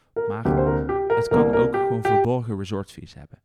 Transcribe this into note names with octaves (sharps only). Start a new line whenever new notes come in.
A#4
D2 C3 A#3 G4
C5
A#4
G4
A#4
C2 C3 A#3 A#4
A#4
G4
G4